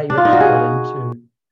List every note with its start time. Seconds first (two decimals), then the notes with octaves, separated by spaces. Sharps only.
0.10 D4
0.17 F4
0.25 D#4
0.33 F#4
0.40 G#4